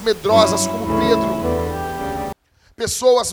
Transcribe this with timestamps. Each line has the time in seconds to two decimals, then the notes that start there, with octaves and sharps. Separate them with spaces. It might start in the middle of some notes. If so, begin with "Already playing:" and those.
0.28 G2 F#3 C#4 E4
0.85 D2 C#3 E3 A3 C#4 E4
1.41 E2 D3 G3 B3
1.69 G4
1.98 D2 C#3 G3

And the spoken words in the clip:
medrosas como Pedro pessoas